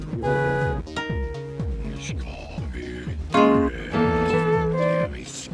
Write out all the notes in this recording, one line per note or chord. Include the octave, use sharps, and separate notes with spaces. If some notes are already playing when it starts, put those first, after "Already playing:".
C#3 G#4 B4
A#4
G#3 A#3 C#4 F4 G#4
E2 E3 A#3 A4
E3 A5
C5 D5